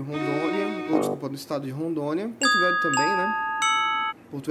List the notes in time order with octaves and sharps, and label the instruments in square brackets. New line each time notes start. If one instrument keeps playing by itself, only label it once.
[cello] D#4 F#4
[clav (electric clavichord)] A#5
G1
[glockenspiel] D#6 G#6 F7
A5 F7
E6 C#7 F#7